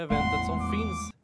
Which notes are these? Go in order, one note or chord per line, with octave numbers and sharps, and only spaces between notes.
E2 A2 G3 G#3 F5 F#5 C6
D6